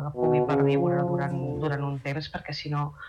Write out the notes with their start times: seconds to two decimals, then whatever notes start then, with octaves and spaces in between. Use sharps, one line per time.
0.16 B2
0.46 C#3
0.78 F3
1.10 F3
1.40 D3